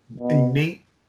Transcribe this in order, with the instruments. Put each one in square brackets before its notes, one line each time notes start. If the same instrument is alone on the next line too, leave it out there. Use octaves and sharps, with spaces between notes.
[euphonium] B2